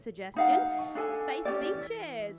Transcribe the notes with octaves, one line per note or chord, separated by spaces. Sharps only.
D#4 F5 F#5
D4 A4 G#5
C#4 D#4 G4 D5